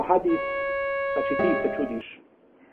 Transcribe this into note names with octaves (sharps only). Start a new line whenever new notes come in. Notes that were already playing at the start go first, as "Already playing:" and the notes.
C#5
G#3 G4 E5